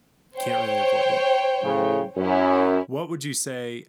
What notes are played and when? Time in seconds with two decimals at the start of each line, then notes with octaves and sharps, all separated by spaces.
0.36 C5 C#5 G5
1.64 A2 C#3
2.17 F#2 C#4 E4